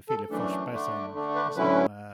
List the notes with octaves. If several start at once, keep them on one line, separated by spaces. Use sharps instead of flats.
A4
F#2 E3 A3 D4
D3 A3 D4
D3 A3 D4
B4
D2 D3 F#3 C#4 E4 B4